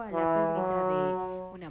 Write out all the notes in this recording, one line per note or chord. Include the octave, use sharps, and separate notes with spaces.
E3
F#3